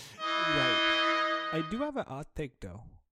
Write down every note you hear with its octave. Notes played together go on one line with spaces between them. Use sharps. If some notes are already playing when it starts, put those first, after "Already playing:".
E3 D#5